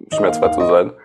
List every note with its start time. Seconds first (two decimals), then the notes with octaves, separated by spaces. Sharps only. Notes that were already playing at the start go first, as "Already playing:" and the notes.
0.11 D#3 D#5
0.27 A#3 F5
0.44 D#2 F5
0.60 D#5